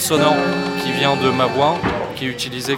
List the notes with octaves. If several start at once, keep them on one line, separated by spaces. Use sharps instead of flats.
F3 F#3 C#4 G#4 D5 G5 A5 F6